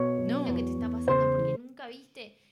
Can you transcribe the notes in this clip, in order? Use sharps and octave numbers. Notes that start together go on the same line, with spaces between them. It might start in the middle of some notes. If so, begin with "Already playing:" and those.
Already playing: B2 C#5 C#6
F#3
E2
E2
C#3 C5 C6
E3